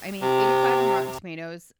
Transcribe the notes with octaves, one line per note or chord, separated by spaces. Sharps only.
C3